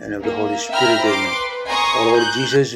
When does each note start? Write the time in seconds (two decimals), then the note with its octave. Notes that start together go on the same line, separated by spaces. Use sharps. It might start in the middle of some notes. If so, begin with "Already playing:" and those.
0.23 A#3
0.72 E5 G5 A#5 B5 F6
1.03 C5 C6 D6
1.35 B4
1.68 G#5 A#5 C6 C#6 D#6
2.15 F#6 G6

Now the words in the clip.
and of the Holy Spirit, Amen. O Lord Jesus,